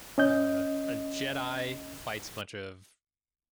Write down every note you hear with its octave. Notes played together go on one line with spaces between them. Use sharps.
C#4 D#5 G6